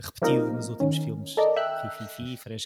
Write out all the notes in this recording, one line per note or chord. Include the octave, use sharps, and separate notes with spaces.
F3 G3 A#3 C4 D#4 A#4
D#3 C#4
A4 A#4 D5 D#5
E5 G5 E6 F#6